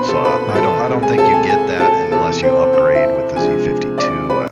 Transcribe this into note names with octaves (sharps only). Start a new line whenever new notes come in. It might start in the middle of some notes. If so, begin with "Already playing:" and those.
Already playing: C2 B2 B3 D4 B4 C5 B5 C6
A4 A5
B4 B5
A4 A5
C2 C3 G#3
G#4 G#5
A4 A5
G#4 G#5
G#4 G#5
A4 A5
E2 C3 E3 A4 A5
C4 C5
C4 C5
E4 E5
C3 F3 G#3 D4 G#4 G#5
D5 D6
B4 B5